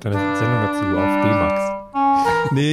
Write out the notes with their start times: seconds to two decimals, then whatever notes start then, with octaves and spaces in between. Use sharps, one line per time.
0.13 G2 D4
0.96 G3
1.94 C#4
2.24 E3 A#4